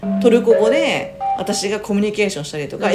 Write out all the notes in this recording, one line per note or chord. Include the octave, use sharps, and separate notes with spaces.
G3
C#5 D#5
G5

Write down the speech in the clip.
トルコ語で私がコミュニケーションしたりとか、うん。